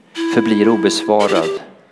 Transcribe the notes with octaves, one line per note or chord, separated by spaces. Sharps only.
E4
A4
G4
E4
G4